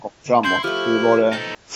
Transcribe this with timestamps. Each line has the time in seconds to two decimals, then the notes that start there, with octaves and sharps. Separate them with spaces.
0.45 E4 C6 G6
0.64 F3 A3 G4 F6
1.33 D#4 A4 A5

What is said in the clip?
komma framåt. Hur var det